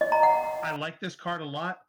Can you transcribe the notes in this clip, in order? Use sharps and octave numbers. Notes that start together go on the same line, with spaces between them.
D#5
A#5
F#5